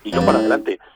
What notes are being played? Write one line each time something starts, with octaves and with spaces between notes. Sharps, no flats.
F2
G2
A2